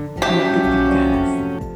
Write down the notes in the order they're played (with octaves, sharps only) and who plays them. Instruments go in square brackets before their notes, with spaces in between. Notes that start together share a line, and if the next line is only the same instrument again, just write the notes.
[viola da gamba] F#3 C#4 [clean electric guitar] F#4 E5 A5 [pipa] G4